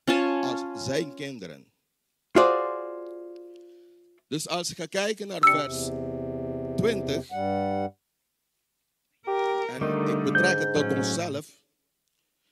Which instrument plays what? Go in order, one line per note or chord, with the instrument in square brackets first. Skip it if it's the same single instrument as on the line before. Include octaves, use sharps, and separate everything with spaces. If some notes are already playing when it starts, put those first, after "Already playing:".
[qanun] C#4 F4 G#5 A5
[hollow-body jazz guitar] F4 F#4 G#4 C5 D5
[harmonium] C3 D4 G4 [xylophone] E6 C#7
[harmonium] E2 C3
G2 G3 F#5
[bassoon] G4 [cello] A#4
[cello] D3 [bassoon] D#3 [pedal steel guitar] G3 A3 D#4
[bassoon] G#2 [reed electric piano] G6
[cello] A2 [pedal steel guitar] F#3 C#4